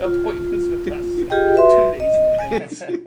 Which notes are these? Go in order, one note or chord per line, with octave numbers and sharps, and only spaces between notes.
F4
F4 G4 G#4 D#5 G5
F#4 B4 E5 C6
D#5
G#5